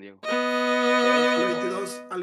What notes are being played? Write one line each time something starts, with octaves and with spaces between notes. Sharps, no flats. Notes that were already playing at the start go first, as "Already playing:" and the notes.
B3 D#5